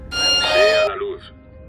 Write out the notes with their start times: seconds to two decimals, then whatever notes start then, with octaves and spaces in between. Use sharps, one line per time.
0.13 F6
0.47 D#5